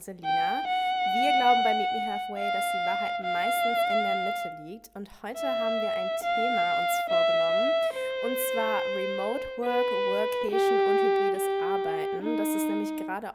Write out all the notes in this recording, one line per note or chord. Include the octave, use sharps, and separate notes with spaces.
G5
F#5
F5
F5
E5
F5
E5
C5
B4
G4
G4
D#4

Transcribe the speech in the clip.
Selina. Wir glauben bei Meet Me Halfway, dass die Wahrheit meistens in der Mitte liegt und heute haben wir ein Thema uns vorgenommen und zwar Remote Work, Workation und hybrides Arbeiten. Das ist nämlich gerade